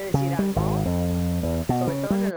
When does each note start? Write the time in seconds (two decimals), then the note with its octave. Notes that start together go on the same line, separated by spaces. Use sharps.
0.14 C#3
0.39 G3
0.56 G#1
0.85 F2
1.43 E2
1.69 B2
1.87 C#3
2.10 G3